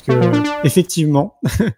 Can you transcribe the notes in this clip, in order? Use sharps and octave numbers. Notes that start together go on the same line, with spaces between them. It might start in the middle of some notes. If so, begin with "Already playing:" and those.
A3
F3
D4
D4